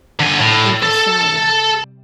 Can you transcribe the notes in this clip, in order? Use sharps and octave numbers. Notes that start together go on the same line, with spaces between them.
D3 G#5
A2
A4